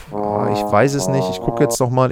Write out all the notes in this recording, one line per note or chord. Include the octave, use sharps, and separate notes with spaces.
G#2
F#2
A#2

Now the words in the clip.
Ah, ich weiß es nicht. Ich gucke jetzt nochmal.